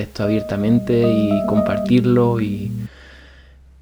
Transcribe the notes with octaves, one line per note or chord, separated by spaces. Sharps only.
A#3 D#5
G3
G3 D#5
E5
A#3
D#5
G3
A#3
A#2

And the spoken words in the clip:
esto abiertamente y compartirlo y...